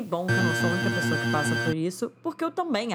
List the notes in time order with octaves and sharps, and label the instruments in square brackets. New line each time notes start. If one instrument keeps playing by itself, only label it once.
[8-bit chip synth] A#2 G6